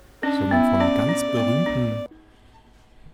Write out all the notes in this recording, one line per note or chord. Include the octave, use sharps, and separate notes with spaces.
C#4 D4
B3 E4
C#4 D5
D4
B3
D4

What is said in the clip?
sondern von ganz berühmten.